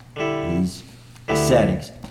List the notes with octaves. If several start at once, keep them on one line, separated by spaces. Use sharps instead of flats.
D3 G3 E4 A4
D2 D3 B3 E4 G4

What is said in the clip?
These ascetics,